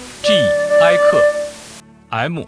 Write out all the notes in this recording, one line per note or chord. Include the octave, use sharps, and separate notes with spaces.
D5
D5
D5